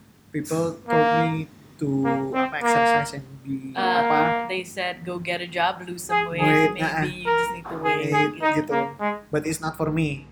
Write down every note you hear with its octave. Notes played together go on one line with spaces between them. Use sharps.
A#3
A#3
C4
A#3
A#3
G#4
G#4
A#4
G#4
G#4
D#4
A#3
G#3